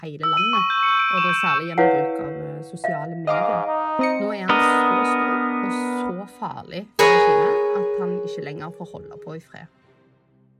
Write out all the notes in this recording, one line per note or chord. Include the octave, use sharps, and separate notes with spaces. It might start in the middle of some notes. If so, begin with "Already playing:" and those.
E6
D#7
C#6
G6
C#7
D7
E7
G6
E4 B4 C#5 F5 F#5
E5 F5
G#2 D#5 F5 D6
D#4
C4 D#5 C#7
B3 D4 A#4 D#5
G#4 A#4 B4 C#5 G#5